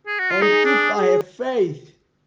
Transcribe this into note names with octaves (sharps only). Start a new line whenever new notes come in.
G#4
F#4
F4
D#4 G#4
D4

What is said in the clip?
and if I have faith